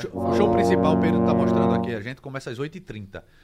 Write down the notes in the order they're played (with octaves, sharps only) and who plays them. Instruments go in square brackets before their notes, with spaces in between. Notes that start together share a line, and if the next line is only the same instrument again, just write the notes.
[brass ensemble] F#2 A#2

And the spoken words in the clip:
show, o Falou. show principal, o Pedro está mostrando aqui a gente, começa às 8h30.